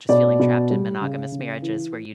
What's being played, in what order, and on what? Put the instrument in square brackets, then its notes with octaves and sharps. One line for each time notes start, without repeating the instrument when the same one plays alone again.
[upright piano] B2 D5
B2
G3
C#3
C#3
E3